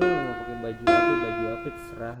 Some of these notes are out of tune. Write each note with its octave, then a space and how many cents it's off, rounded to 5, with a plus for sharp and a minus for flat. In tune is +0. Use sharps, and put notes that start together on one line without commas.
F4 +45
F4 -25